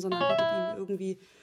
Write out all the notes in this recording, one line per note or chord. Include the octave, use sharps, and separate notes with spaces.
F4
C#4
E5
E4